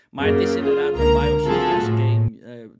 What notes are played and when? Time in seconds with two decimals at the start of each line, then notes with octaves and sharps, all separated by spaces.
0.18 F#2 C#3 A#3
0.59 F4 G#4
0.93 C#2 D3 A#3 A#4 A#5
1.45 F3 C4 F4 F#4 G#4 A4
1.75 A2